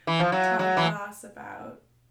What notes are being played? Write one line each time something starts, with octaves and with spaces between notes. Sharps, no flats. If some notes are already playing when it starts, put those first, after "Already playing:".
E3
F3
F#3
F#3
E3